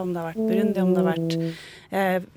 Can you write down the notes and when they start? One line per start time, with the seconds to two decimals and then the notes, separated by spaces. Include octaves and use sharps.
0.37 A3
0.75 F#3
1.13 E3